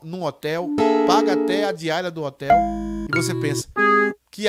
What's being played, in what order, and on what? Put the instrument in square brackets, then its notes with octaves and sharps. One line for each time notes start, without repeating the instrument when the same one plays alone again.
[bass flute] D4
[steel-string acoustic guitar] A#3 G#4 E5 [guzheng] A4
[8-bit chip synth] G#1 G#3 E4 [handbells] F5
[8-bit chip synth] B2 E4 F#4 [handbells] F6 C#7
[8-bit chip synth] G#3 C4 G4 [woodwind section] G#4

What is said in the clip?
num hotel, paga até a diária do hotel, e você pensa: que